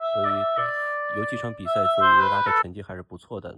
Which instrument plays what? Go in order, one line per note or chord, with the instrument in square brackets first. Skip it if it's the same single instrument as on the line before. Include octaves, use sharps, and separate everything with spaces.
[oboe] E5
D5
E5
D5
E5
E5
C5
B4
A4